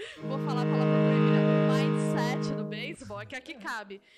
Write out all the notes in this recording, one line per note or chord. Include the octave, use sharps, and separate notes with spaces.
D#3 G#3